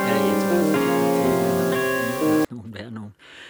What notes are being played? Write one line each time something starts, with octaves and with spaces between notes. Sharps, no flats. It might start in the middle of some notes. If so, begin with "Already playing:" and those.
Already playing: G3 C#4 G4 C5
C#3
G#2
F3
D#3
C#3 F3 A#3 C#4 F4
C3
C4 G4 C#5
D#3